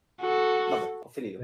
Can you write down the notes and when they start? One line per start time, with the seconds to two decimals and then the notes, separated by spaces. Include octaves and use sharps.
0.21 F#4 A4